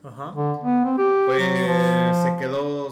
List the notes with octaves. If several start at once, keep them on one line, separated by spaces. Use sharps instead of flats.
D3
B3
C4
G4
F#3
F3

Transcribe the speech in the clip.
Ajá. pues se quedó